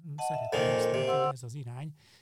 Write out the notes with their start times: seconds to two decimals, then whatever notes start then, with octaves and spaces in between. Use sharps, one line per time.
0.18 D#5 F#5 A5
0.34 E5
0.53 F2 A#2 D#3 A4 A#4
0.94 C3
1.07 F#5 C6 E6